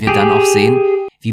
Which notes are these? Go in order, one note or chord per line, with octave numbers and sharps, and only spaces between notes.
G4 G#4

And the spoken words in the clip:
wir dann auch sehen, wie